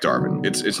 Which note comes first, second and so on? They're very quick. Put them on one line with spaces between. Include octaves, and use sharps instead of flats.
F#3 B3 D#3 F#4 D3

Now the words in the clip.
darvin. It's it's